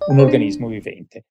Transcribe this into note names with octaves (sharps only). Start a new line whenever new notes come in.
D5
G5
C5
D4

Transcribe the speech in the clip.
un organismo vivente.